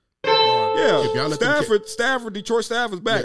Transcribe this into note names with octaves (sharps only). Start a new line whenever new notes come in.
A4 C5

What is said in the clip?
Garbage. Yeah. If y'all let them Stafford, Stafford, Detroit Stafford's back.